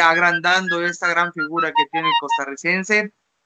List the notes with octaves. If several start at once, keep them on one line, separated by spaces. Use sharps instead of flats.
G#6
G6
G#6
G6
F6
G6
F6
E6
A#5
G#5
C6
A#5
A#5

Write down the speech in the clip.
agrandando esta gran figura que tiene el costarricense.